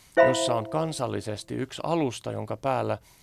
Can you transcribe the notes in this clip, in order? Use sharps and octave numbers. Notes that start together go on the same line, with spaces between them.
E4 C5 E5 F5 A#5 B5